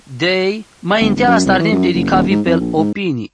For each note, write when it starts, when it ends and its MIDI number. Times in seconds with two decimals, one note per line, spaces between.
1.00 1.12 31
1.15 1.24 32
1.27 1.43 42
1.45 1.55 36
1.60 1.69 52
1.71 1.88 42
1.94 2.09 30
2.11 2.24 27
2.30 2.40 44
2.46 2.55 41
2.60 2.72 34
2.78 2.91 44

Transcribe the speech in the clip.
Dei, mai întâi stardem te dicavi pe opinii.